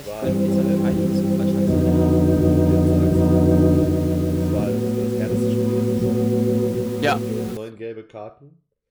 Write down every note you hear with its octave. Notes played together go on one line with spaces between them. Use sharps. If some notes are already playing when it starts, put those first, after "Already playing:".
G2 E3 G3 C4
G2 E3 G3 C4
F2 D3 F#3 B3 D#4
F2 D3 F#3 B3 D#4
F2 D3 F#3 B3 D#4
F2 D3 F#3 B3 D#4
A2 F#3 B3
A2 F#3 B3
A2 F#3 B3
A2 F#3 B3